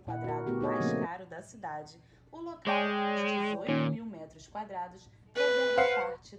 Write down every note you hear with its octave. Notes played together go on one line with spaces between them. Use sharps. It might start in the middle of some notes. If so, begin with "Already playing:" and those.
A#2 E4 F#5
F#4 A#4
A3 B3 F#4 G4
D#4 G#4 C#5 D#5
C#3 F3 A3 A#3 C4 C#4
G#3 C#5 D5 G5
A#2 D#3 C#4
B4
C5 F5 F#5